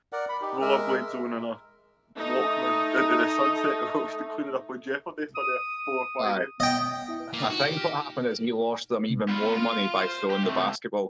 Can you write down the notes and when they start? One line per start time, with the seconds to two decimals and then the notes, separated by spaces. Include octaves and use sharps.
0.13 A#4 D5 F#5
0.29 B5
0.42 D#4 G4
0.61 G#3 A#4 E5
2.18 A3 D#4
5.35 D#6
6.60 B3 D#5 G5
7.08 E4 E5 G5
7.20 B4
7.33 A#2 A#3
7.50 D#4 F4 F#4
7.65 G4
7.77 F6 A#6
9.29 B3 F4
9.55 F4
10.03 C5
10.30 G4
10.44 C3 A3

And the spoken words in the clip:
rollerblades on and a Walkman into the sunset whilst cleaning up on Jeopardy for the four or five Aye. I think what happened is he lost them even more money by throwing the basketball